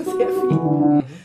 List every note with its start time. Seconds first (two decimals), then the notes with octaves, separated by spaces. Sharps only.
0.06 F#4
0.21 F#4
0.36 F#4
0.50 E3
0.65 D3
0.80 D3